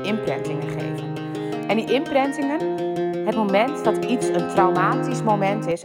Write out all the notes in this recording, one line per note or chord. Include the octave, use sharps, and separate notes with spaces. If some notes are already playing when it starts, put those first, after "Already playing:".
Already playing: C3
G#3
G#3
D#3
D#3
D#3
D#3
D#3
G#3
A#3
A#3
D#4
D#4
A#4
A#3
F3
F3
F3
F3
C4
C4
G#3
F3
G#3
F3
C4
F3
D#3
C4
D#3
D#3
C4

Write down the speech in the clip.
imprintingen geven. En die imprintingen, het moment dat iets een traumatisch moment is,